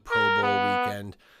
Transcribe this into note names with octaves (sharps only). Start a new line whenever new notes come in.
A#4
B3